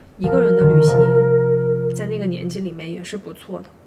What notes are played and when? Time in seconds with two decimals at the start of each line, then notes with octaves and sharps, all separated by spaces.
0.24 F3 A#4
0.61 D3 D#3
0.87 C3 F3